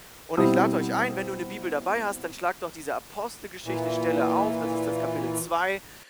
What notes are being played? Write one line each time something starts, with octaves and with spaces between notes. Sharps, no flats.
B2 G3 C4 E4 D#6 E6
A#2 E3